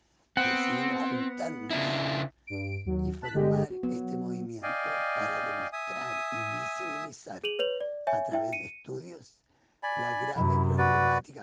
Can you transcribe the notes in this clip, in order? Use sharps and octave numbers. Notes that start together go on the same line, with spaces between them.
B3 C4 F#5
C#3 D4 E4
G2 D7
D#2 F#3
A5 F#6 B6
G1 D3 G#3 G4 D#5
F#4
F#3 B3
D5 D#5 F5 G5 G#5
E5 G#5 D#6
G#4 D#7 F7 F#7
B4 C#5 F7 F#7
D5
C#5 E5 G#5
E4 E5 G5
C#7 D#7
D5 G#5 B5
F#2 C3 E4
F#4 B4 D5